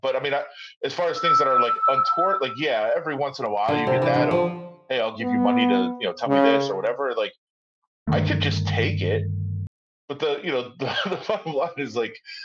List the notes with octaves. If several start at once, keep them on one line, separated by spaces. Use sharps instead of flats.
E6
D3
C3
E3
D3
F3
B3
C#3
G2 D3 D#3 A3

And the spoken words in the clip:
But I mean, I, as far as things that are like untoward, like yeah, every once in a while you get that of, hey, I'll give you money to you know tell me this or whatever. Like, I could just take it, but the you know the, the bottom line is like,